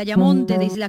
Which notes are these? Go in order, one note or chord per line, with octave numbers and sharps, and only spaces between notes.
F#3
F#3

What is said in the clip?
Ayamonte, de Isla